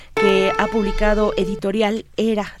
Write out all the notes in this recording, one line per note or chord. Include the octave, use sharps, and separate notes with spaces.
A4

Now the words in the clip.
que ha publicado editorial Era.